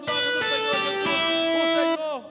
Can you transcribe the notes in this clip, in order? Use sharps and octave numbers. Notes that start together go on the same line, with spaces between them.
B4
A4
G4
E4